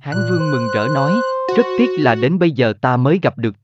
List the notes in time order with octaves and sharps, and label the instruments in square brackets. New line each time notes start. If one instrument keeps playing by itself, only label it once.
[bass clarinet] A#2 [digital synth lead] F#6
[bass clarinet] C5
[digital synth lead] F#4